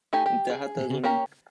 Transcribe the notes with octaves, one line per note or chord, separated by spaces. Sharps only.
A3 D#4 G4 G#5
G4
G#4
A#3 C#4 G4 A#5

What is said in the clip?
Und der hat da Mhm. so ein,